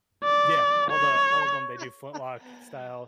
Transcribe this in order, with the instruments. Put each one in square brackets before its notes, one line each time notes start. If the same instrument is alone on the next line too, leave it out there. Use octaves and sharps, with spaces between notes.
[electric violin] D5
C#5